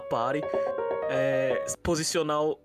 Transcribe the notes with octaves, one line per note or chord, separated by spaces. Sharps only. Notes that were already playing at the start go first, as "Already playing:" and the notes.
Already playing: C#5
C#5
C#5
C5
A#4
C#5
D#5
D#5
D#5
C#5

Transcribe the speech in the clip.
party, é, posicionar